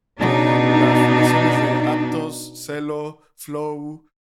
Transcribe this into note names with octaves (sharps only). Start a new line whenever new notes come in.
B2 D4 D#4